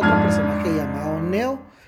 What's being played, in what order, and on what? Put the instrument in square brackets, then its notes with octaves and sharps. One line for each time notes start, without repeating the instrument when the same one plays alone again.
[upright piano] F2 G#2 D4 F6 G#6